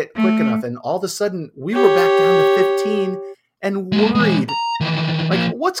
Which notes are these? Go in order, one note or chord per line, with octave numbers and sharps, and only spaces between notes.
A3
G4 C#5
G#3 A#3
E3 G#3
A#5
D#3 E3
F3 A#3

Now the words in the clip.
it quick enough. And all of a sudden, we were back down to 15 and worried like, what's